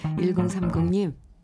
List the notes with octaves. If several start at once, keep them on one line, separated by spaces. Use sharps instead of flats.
D#3
G3
A2 F3 G#3
G3
A1
F2 E3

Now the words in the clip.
1030님